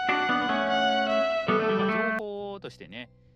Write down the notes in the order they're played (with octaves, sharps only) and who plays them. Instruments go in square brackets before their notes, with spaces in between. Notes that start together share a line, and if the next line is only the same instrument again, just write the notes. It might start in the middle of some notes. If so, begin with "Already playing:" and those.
Already playing: [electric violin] F#5
[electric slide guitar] D4 F#4
B3 D4
B3
A3 C#4
[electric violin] F#5
E5
[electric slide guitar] G3 B3 [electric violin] A4
[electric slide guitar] A3
G3
G3
A3